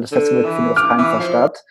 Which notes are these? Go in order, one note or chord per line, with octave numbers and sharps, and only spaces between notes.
D3
E3
D6 F6
E3
F3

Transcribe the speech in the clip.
Das Festival findet auf keinen Fall statt.